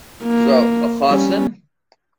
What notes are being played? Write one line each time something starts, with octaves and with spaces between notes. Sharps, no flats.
A#3
G3 C#4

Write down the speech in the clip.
So a chosin,